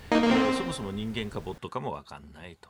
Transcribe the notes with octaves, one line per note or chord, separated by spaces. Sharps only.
A#3 D#4
A#3
C4